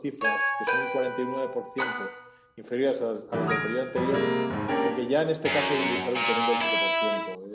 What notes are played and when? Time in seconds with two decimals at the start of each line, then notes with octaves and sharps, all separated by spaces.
0.21 C#5 G#5
0.67 B4 G5
1.78 B3 B5 F#6
3.32 D3 E3 F#3 G3
3.47 D#6 F6 G#6 A#6 D7
3.96 F2 G3
4.12 C3 G3 G#3 A#3
4.50 F1 G#2
4.68 A#3 C#4 D4 G4 A#4
5.46 F#2
6.16 A#2
6.61 E4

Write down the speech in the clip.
cifras que son un 49% inferiores a las, del periodo anterior, aunque ya en este caso hay un ligero incremento del 7%.